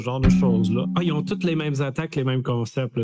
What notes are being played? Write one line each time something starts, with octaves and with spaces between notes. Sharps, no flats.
F#3 C4